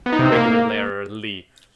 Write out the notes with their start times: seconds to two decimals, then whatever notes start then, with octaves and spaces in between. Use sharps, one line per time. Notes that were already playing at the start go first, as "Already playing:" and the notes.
0.06 B3
0.12 D#4
0.19 C3
0.25 C4
0.32 A#3